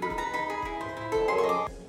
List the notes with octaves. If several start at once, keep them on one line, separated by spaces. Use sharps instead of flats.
D#4 B5
B4 A#5
D#4 B5
G#4
E4
C5
E4
A4
G#4 C6
C#6
D#5
D6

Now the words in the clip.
对对对对对对。然后